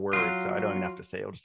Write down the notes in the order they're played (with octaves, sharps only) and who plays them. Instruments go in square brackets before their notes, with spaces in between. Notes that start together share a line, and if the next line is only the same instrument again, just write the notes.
[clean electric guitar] F#3 F4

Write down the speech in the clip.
words, so I don't even have to say. it. I'll just